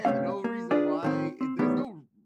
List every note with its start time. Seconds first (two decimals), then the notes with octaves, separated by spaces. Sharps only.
0.05 G2 C3 A3 C#4 F5
0.44 A#3
0.71 D4 F4 G#4 B4 D5
1.03 A2 D#3 C4
1.41 C4
1.59 B1 E2 A2 D#3 G3 B3